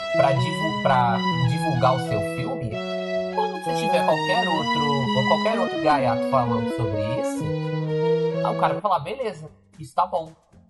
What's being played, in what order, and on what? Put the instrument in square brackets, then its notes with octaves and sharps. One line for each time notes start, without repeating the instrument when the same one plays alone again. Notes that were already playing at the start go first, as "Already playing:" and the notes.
Already playing: [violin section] E5
[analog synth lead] E3
[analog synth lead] F#3 [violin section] B5
[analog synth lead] G#3
F#3
F#3
[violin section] B5
[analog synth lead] F#3
E3
[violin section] G#5
[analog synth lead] E3
[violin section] F#5
E5
[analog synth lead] F#3 [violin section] E5
[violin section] E5
G#5
[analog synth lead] E3 [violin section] G#5
[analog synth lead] F#3
[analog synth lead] D#3 [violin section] A#5
[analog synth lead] F#3
[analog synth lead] A#3 [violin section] B5
[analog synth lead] G#3 [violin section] B5
[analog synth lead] A#3 [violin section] D#5
[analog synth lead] F#4
E4
D#4
C#4
[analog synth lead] B3 [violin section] C#5
[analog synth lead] A#3 [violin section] B4
[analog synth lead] E4
[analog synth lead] D#4 [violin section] C#5
[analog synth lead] C#4
[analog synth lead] D#3 [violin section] B4
[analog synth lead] D#3
[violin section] A#4
[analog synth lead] E3
[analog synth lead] E3 [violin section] C#5